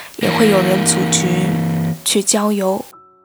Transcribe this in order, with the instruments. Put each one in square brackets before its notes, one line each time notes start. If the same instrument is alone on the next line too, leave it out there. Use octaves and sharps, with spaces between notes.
[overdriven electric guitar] E3 A#3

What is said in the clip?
也会有人组局去郊游，